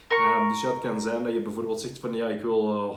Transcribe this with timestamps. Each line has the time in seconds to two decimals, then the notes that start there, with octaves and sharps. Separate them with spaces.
0.10 A#4 A#5 C#6